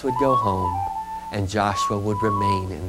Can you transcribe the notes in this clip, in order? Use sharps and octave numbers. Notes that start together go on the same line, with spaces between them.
A5
B5
C#6
B5
B5
A5
G5
A5
A5
C#6
B5
C#6
B5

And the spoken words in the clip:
would go home and Joshua would remain in